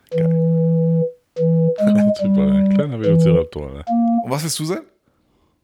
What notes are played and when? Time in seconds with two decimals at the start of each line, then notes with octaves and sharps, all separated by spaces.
0.13 E3
1.38 E3
1.80 G#3
2.21 G3
3.05 E3
3.88 A#3